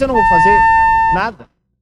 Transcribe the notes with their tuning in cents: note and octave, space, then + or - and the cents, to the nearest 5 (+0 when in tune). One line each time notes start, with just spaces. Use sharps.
A5 +35